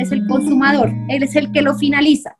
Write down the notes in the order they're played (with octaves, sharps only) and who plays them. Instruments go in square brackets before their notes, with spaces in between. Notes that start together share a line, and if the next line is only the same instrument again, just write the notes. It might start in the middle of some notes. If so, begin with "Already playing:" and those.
Already playing: [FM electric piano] F#3
G#3
D4
D#4
G#3
A#2